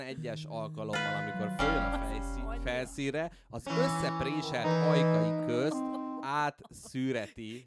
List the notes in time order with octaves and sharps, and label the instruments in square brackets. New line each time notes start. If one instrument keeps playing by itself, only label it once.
[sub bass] D#3
[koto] F4 B4
[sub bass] F#3
[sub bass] F1 [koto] G3 C#4 F5
[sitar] E3 C#4
[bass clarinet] D#3
[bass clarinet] E3 [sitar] D#4
[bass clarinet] C4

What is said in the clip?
egyes alkalommal, amikor följön a fejszí, annyira. felszínre, az összepréselt ajkai közt átszűreti